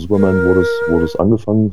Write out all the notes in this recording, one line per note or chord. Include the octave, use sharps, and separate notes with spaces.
A#4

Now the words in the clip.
Superman wurde es, wurde es angefangen.